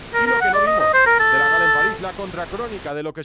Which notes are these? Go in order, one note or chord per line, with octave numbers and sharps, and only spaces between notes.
A#4
A#4
F#5
D5
D#5
D#5
C5
A#4
A4